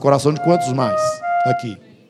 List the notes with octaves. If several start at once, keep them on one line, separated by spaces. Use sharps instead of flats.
F5
D#5
F5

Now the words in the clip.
coração de quantos mais? Aqui.